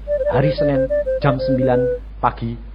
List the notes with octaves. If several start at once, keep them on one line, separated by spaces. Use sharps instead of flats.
D5
C5
D5
B4
C5
D5
C5
D5
C5
D5
C5
C5
B4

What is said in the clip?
Hari Senin, jam 9 pagi,